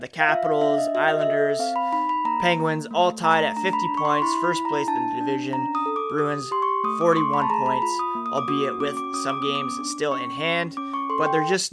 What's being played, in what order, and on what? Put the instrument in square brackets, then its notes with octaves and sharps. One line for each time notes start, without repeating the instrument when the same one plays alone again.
[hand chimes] F5
F4 E5
F5
D4 E5
D#5
F#4 E5
D#5
E5
A4
C4 F5
B5
D#4 B5
B5
A#3 A#5
A#3
A3
A3 A#5
D4 A#5
B5
D4
C#6
C6
E4 B5
B5
E4
A#5
D4 A5
D4
C#4 A#5
D#6
A4
D6
G4 D#6
G4 C6
C#6
A3 D#6
D6
C#6
A3 C6
B5
A5
G#4 A#5
B5
F4 B5
D#6
A#3
D#6
D6
F#4 D#6
C#4 D6
D6
C#4 D#6
D6
B3 D#6
D6
D4
C#4 C#6
C#4
C#4 D6
C#6
A4 C6
G5